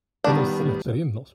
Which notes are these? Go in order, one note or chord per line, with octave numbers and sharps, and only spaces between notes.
D#3 G3 B3 D4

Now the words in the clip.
Man ju släpper in oss.